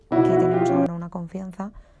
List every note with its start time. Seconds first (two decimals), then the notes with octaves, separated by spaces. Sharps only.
0.11 B2 E4 F#4
0.32 E4 F#4
0.53 F4 G4
0.69 C#4